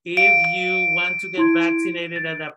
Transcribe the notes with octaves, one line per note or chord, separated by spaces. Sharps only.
F5 D7
E4 C6 G#6
A6